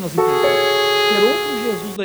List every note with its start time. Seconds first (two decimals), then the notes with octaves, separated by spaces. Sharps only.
0.17 F#4 A4
0.31 G#4
0.43 A4 C#5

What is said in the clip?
nós enfrentamos. Ter outro Jesus da